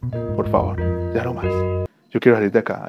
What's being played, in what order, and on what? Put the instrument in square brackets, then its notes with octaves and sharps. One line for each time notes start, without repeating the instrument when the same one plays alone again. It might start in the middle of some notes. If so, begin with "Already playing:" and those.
[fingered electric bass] B2
[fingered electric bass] A#2 [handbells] F4 A#4 D#5
[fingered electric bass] G#2
G#2
F2
F#2
[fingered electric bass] F2 [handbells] F4 A#4 D#5
[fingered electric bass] F#2 [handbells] F#4 A#4 D#5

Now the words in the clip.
por favor, ya no más. Yo quiero salir de acá.